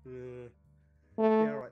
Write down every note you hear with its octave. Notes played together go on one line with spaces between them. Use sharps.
A3